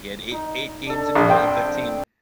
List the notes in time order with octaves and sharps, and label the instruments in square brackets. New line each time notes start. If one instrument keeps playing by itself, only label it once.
[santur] D#4
D4 A4
[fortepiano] A#1
[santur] C4 C5 [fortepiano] G5